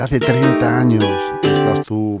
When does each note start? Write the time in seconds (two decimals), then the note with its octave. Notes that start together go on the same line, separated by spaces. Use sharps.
0.21 A#4 E5 C6
0.42 A3 D#4 G4
1.00 G4 B4 D5 G#5
1.43 D3 C4 G4 D5
1.56 D5